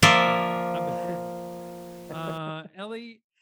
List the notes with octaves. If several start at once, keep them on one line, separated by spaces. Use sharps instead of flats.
F3 A#3 D5 E5 C6